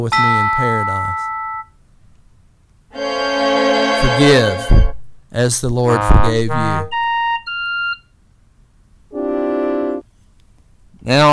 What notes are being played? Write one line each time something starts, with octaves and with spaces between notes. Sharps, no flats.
A5 E6 B6
A3 C#4 C5 C#5 F5 G6
G#2
D#3
A#5
F6
C4 D4 E4 F4 G4